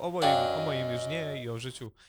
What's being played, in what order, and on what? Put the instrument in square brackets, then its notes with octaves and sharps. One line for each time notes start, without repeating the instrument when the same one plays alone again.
[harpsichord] F#2 D4 [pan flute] D#5 [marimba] F5 G5